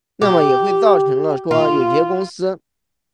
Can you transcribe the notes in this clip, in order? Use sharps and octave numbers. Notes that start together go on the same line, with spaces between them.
G4
F4